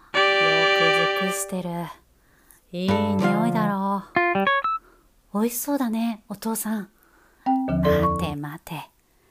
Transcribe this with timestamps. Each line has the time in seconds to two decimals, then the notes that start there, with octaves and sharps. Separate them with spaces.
0.14 G4 D5
2.88 G2 A4
3.20 D3 F3 F4 F5
4.16 F4
4.35 G3
4.47 C#5
4.64 E6
7.46 C4 G5
7.68 D#2 D3 F3
7.84 F2 A4 D5 C6
8.03 C#6